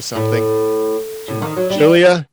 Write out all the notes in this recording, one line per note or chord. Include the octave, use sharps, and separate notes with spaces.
A2
A2
D#3
F#3
G3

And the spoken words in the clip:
something too much. Julia,